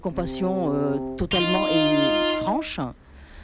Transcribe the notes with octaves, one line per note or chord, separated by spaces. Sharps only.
C3
D#4 F4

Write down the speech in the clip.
compassion totalement et franche,